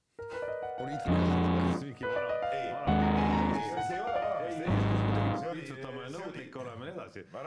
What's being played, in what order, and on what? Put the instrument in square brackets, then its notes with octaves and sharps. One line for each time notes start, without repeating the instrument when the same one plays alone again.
[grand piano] A#4
B4
D5
D#5
F#5
F#5
F5
[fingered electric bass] F2 F3 A#3 D4 [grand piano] D#5
[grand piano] F#5
B4
D5
D#5
F5
[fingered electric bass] D#2 D#3 G#3 [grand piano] F#5
[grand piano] A#5
G#5
A#5
G#5
F#5
F#5
F5
D5
D#5
[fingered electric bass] G#1 G#2 F#3
[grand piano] F4
F4